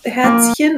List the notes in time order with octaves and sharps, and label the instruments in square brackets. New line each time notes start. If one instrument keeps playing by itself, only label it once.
[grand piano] A#3